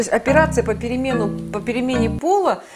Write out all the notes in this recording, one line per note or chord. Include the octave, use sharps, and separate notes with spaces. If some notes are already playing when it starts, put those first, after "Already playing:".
D2 C3 E3 G3 C4
E3 A3 E4 B4
D2 C3 F#3 A3 D4